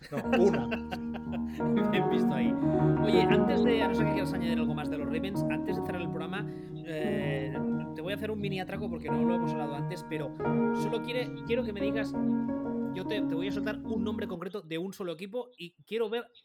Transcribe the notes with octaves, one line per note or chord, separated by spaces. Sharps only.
D#2 A#3 A#4
D#2
D#2
D#2
D#3 A#3 A#4
G#3 G#4
D#3 F#3 F#4
A#3
D#3 A#3
C#4
D#2 D#3 D#4
F#4
D#3 D#4
D#2 D#3 D#4
F#3 F#4
D#2 G#3 G#4
A#3 A#4
D#2 C#4 C#5
A#3 A#4
D#2 D#3 D#4
C#4
D#2 A#3
A#3
D#3
C#4
D#2 C#4
D#2 D#3 D#4
F#2 F#3 F#4
D#3
D#3
D#3
F#4
F#2 G#3 G#4
D#3 D#4
D#3
A#3 A#4
D#3
F#2
D#3
D#2
D#3 A#3 A#4
D#3
D#3
D#3
G#4
D#3 A#3 A#4
D#3
C#3
D#2
C#3 C#4 C#5
C#3 A#3 A#4
C#3 C#4 C#5
A#3 A#4
C#3
D#4
C#3 C#4
D#2
F#2 A#3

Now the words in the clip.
No, una. Bien visto ahí. Oye, antes de, a no ser que quieras añadir algo más de los Ravens, antes de cerrar el programa, eh, te voy a hacer un mini atraco porque no lo hemos hablado antes, pero solo quiere, quiero que me digas yo te, voy a soltar un nombre concreto de un solo equipo y quiero ver